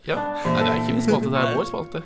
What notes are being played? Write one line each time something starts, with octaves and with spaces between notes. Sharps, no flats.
B3 D4
A#2 E3 E5
A4 G5
F4 C#5